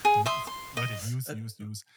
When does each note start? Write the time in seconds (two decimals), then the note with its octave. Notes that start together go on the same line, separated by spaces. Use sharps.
0.05 G#4
0.26 E5 C6 D#6
0.47 C6
0.77 D#5